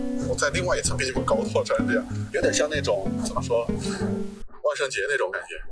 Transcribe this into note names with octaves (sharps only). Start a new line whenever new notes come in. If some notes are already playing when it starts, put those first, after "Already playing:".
Already playing: B3 C#4
E2 C3
E2 C3
E2 B2
E2 B2 A#3 C4
G#3 A#3
G#2
G#2 B3 C#4
G#2
G#2 C4 D4
F#2 C#3
F#2 C#3 A3 B3
F2 C3
F2 C3 G#3 A#3
G3 A3
G#2 G3 A3